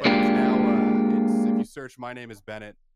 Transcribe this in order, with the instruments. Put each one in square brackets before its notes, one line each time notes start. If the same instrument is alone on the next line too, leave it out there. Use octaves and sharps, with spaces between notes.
[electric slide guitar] G#3 A#3 D4 F4 G4